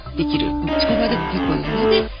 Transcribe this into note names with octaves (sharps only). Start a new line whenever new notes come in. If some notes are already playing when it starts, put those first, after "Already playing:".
D4
C#4 D#4
D3 E3 G3
F2 C#4
D3 D#3 A3
A4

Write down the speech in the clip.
できる近場でも結構ですので